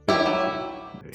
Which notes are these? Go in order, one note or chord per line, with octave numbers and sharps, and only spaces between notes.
F#3 E4 G4
F#3